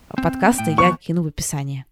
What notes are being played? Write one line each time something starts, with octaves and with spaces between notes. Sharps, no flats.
C4
A2 G5
E3 F3 B3 C#6